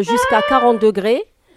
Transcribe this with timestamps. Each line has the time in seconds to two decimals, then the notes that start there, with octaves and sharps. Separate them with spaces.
0.09 A#4
0.16 B4
0.22 C5
0.29 C#5
0.37 D5